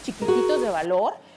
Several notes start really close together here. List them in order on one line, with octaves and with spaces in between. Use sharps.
A#4 G#4 F#4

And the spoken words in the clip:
chiquititos de valor